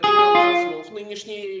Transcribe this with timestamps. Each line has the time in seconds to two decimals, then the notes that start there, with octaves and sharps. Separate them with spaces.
0.04 G#4
0.19 G#4
0.35 F4